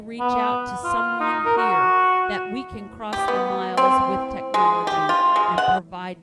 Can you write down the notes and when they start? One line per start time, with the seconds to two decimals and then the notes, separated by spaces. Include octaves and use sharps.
0.20 B3
0.84 F4
1.20 D#4
1.45 A#4
1.57 F#4
3.13 G4
3.28 B3
3.77 C4
4.54 G#3
4.87 G4
5.09 F4
5.36 G#3
5.58 F#5